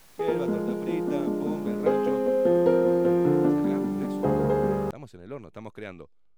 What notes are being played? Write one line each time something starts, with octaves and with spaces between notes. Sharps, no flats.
G#4
F3 A#4
G#3
G#3
F3
D4
G#3
G#3
G#3
C4 G#4 C5
C4
C4
F3
C4 A#4
F3
F3
D3
D4
G3
G3
D4
D2 G#4 C5
D2 A#4
G#4 C5
G3
G#4